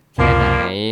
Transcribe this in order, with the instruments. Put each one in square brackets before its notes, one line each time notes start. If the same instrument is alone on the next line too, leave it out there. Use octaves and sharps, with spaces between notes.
[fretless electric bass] C#2 F#2 C3 [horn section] F3 G3 A#3